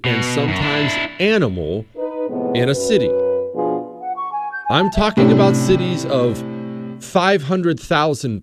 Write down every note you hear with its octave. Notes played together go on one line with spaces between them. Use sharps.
B2
F#2
D4 E4
D#4 B4
A2 C3 F3 G#3 B3
F#2 B4
B2 F3 B3 D4 F4 G#4
F#5
C#6
G#5
G6
G#5
A5
E5
A2 C3 C#4 D4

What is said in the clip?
and sometimes animal in a city. I'm talking about cities of 500,000